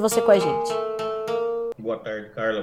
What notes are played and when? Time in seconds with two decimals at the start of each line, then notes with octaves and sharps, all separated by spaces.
0.11 A#3
0.34 G3
0.41 G#3
0.70 A3
0.99 A3
1.28 A#3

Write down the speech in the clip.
você com a gente. Boa tarde, Carla.